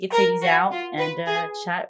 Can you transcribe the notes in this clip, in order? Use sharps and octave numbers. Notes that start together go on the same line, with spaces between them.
A#4
F#4
F4
B4
G#4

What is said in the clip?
your titties out, and uh, chat